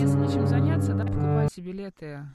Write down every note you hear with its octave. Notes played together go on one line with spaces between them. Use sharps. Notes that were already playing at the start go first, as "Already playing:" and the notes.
Already playing: G2 C#3
D3